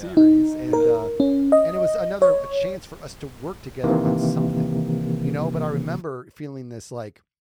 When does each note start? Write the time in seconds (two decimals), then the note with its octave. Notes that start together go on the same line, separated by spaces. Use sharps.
0.17 D#4
0.73 A#4
1.20 C#4
1.52 D#5
2.22 C#5
3.83 C3 D#3 E3 A#3